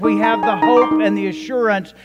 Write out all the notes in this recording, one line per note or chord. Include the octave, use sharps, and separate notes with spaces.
D#4 D6
A#5
G#4
G#5
D#4 A#5
D6
C6
D#4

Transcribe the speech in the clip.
we have the hope and the assurance